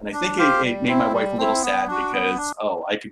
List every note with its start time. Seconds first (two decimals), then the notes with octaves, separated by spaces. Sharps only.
0.13 D4
0.38 G4 C5 F5
0.63 G3
0.87 C4 E4
1.13 G3
1.38 C4 E4
1.62 B3
1.87 D4 F#4
2.12 B3
2.37 D4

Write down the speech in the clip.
And I think it, it made my wife a little sad because oh, I could